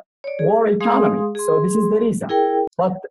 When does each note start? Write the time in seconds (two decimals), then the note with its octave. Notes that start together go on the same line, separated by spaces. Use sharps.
0.24 C#5 D5
0.39 G#4
0.80 G#3 G#4 F5 C6 D#6
1.35 G#4 C6
2.29 E4 G#4 A#4 G5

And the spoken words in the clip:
war economy. So this is the reason. But